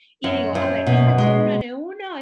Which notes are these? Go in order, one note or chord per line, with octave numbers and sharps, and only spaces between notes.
F#2
F#2
B2
G#3